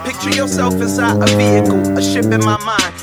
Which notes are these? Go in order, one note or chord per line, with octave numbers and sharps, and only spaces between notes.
G2
F#2
G2
G#2
G2
A2